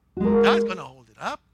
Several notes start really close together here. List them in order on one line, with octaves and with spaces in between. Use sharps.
F#4 G#3 A#4